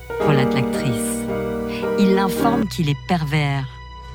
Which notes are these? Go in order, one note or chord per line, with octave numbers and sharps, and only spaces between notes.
A#4
G3 A#3 D#4 G#4
G3 A#3 D#4
G3 A#3 D#4
G3 A#3 D#4 A#4
D#3 G3 C#4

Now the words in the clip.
relate l'actrice. Il l'informe qu'il est pervers.